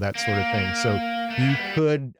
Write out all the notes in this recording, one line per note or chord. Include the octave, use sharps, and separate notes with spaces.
A#3
A#3
A3
A#3
B3
G3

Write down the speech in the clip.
that sort of thing. So you could,